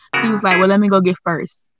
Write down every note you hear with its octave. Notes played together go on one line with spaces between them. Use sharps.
C#3 E3 G#3 B3 F#4 A#4
E4 G#4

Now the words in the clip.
He was like, Well, let me go get first.